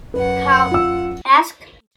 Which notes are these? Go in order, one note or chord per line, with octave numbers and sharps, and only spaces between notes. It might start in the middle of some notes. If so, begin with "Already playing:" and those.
F#2 B4 F#5
F4 E6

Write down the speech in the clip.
cow? asked.